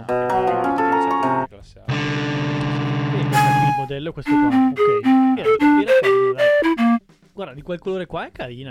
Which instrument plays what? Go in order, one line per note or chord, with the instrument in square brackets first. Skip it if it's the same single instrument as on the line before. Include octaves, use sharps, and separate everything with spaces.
[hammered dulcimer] B2
F#3
F3
C#4
A4
A#5
C#6
C3
[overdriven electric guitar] C2 D3
[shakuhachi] G#5
[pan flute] D4
C4
G#4
C4
A4
D4
C5
G4
D5
E4
A#3